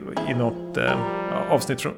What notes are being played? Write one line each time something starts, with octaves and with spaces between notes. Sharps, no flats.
E3 F3 G#3 E4
G3 G4 A#4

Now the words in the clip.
i något eh, avsnitt från